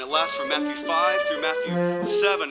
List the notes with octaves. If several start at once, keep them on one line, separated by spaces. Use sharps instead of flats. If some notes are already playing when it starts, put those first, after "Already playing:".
C#5
D4
D5
B4
F3
G#4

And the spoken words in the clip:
It lasts from Matthew 5 through Matthew 7.